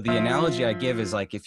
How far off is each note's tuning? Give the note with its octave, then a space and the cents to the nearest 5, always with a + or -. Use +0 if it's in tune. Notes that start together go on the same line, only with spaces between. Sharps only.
F3 +10 F4 +0 E5 -25